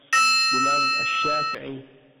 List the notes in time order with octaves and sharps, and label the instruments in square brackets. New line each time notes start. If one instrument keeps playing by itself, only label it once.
[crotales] E6 A#6 E7